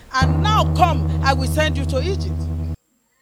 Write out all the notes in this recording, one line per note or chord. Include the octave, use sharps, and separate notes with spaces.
E2 D#3